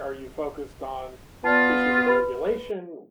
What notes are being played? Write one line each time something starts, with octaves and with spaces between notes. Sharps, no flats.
B3 F4 D5 A5
B4 B5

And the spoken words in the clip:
are you focused on issues of regulation,